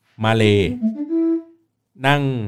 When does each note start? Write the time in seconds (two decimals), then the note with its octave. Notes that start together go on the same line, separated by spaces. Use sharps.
0.24 A4
0.38 F4
0.53 D4
0.66 B3
0.80 A3
0.94 D4
1.08 E4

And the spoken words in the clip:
มาเลนั่ง